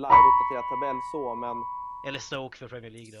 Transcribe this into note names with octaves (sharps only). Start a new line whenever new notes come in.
A#5 B5 C#6